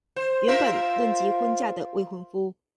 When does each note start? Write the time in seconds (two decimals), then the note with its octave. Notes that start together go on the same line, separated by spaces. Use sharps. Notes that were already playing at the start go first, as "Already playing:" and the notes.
0.16 C5
0.48 F4 A#4 C5 E5